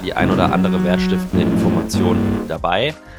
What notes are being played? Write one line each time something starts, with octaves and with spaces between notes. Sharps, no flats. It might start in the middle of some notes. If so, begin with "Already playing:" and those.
F#1 C2 F2 G#2
F#3
F#2 A2 F3
G2 A#3